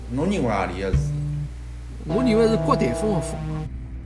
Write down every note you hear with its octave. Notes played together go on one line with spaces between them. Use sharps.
D3
D#3 E3